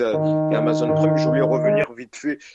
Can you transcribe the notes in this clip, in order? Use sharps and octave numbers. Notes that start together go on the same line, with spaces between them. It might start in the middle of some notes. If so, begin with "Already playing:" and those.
D#3
D#3
D#3
D#3
G#3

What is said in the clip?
euh, et Amazon Prime, je voulais revenir vite fait